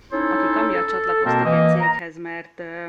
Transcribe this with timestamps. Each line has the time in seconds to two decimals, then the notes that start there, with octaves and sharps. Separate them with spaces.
0.12 C#4 D#4 E4 A4 C5 C#5
0.74 A4
1.25 B2 A#3 C4 A#4 C5 A5
1.45 E3 A#3 D#5
1.81 A#5